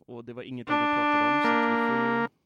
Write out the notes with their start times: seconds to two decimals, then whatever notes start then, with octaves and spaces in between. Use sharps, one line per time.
0.68 D4
1.44 A#3